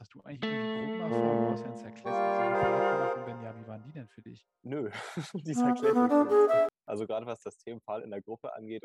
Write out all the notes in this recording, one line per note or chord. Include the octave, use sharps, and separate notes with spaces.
A3
A#2
G3 A#3 F4 G5 C#6
G#4 A#4 C5
B3
A4
B3
D4
G#4
E5